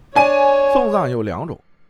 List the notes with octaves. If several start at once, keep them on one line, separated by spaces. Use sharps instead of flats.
D4 C#5 G#5 D#7